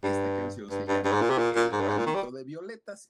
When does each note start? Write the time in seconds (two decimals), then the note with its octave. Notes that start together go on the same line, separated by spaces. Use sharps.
0.03 G2
0.70 G2
0.88 G2
1.04 G2
1.12 G#2
1.21 A#2
1.30 C3
1.38 A#2
1.55 A#2
1.72 G#2
1.81 G2
1.89 G#2
1.98 A#2
2.06 D#3
2.15 G3